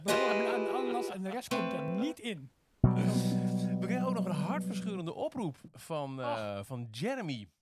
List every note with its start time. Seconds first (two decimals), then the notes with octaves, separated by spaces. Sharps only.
0.08 E4 F4 G4 G#4 B4 D#5
1.51 A3 C4 B4
2.83 B2 F#3 G3